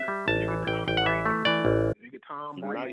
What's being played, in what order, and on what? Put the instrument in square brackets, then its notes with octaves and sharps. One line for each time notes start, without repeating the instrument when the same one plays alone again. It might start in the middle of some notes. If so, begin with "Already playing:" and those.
Already playing: [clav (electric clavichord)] E5
G3
A1 A5
E3
A1 G5
A1 G5
F#5
E3 E5
A3
E3 D5
A1